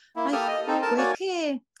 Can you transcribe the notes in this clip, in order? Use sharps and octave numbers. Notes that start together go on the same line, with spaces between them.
A#3 E4
A#3 G4 A4 D#6 F6
D#5
C4 D#4 A4
A#4 A5
A#3 F#4 C#5 D5 G#5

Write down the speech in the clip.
ay, pues que,